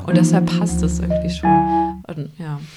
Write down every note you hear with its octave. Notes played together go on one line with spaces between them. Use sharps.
E3 F3 A#3 D#4
D2
D#5
F#3 E4 G#5